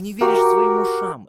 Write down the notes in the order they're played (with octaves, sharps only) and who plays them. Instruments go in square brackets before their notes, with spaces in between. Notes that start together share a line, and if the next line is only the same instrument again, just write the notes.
[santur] F#4 G4 A#4